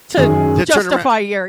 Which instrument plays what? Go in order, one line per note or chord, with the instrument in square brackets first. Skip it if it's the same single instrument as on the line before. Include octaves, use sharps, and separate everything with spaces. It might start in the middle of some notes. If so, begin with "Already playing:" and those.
[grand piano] F#2 D#3 G#4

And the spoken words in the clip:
to, to justify around- your.